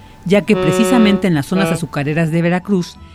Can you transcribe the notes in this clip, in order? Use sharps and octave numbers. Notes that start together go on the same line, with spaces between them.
F#3
E3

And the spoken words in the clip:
ya que precisamente en las zonas azucareras de Veracruz